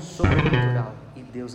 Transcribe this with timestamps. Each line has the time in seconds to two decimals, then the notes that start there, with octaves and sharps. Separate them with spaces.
0.24 F#2
0.31 C3
0.38 D3
0.46 D#3
0.53 B2